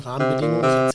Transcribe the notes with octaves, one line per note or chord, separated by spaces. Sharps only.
C3
A#2
C3